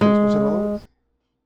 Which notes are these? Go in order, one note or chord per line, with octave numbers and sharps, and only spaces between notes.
G#3